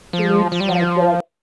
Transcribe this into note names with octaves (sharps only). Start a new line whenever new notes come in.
F3
F3
G3
F3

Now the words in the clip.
foods that I feel like